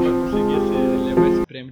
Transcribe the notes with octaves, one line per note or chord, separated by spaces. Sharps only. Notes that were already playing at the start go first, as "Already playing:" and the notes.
Already playing: F3 C4
C5
G#3
G4
C4
C5
F3 G#3